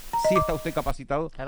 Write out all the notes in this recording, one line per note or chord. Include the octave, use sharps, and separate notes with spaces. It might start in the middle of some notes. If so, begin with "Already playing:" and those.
A#5
D#5
D6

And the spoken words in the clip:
sí está usted capacitado